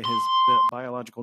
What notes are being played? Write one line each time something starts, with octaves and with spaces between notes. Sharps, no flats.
C6